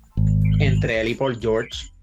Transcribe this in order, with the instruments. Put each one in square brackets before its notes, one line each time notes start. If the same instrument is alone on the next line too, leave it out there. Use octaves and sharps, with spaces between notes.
[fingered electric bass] G#1